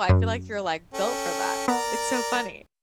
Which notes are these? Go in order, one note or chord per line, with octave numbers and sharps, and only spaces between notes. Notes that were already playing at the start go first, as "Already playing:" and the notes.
F#2
C#4 A4 G5
B3 A#4 D5 A#5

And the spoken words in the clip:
I feel like you're like built for that. It's so funny.